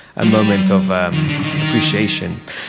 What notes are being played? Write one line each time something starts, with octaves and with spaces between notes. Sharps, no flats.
F3
G3
D#3
D3
D#3
D#3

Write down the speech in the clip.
a moment of. Um, appreciation.